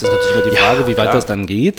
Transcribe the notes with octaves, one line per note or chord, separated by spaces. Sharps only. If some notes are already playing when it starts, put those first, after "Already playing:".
B4